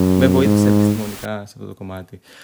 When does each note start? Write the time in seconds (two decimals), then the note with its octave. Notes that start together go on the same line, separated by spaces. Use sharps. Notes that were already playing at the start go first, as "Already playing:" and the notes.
Already playing: F#2
0.45 G#2